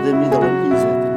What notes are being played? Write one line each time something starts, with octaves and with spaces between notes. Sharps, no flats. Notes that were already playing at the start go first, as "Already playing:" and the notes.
Already playing: C#3 G#3 F#4
C#3 E4
G#4
F#3 F#4
B2 E4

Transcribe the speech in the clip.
de middelen inzetten.